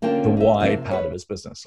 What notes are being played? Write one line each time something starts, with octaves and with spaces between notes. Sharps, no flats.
D3 A#3 C#4 F4 G5 A5
D#4 E5
C#3 F3 A#3 E5
C3
B4 C#5